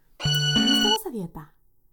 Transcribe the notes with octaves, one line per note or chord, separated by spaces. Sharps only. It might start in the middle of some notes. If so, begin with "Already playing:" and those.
D3 F#6
A3 C#4